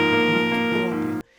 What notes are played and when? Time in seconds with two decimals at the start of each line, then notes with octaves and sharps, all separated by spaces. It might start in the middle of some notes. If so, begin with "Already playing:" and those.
Already playing: G#2 F3 A#3 A#4
0.12 A#3
0.32 F3
0.51 A#3
0.71 F3
0.91 G#2